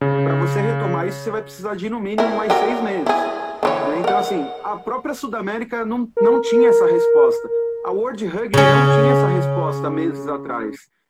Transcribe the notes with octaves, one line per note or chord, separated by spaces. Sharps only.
C#3
E4 A#4
F#3 G4 A#4
E4 G#4
D3 E3 C#5
A#4 F#5
A#4
C#3 C#4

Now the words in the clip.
para você retomar isso, você vai precisar de no mínimo mais seis meses. Né? Então, assim, a própria Sudamérica não, não tinha essa resposta. A World Rugby não tinha essa resposta meses atrás.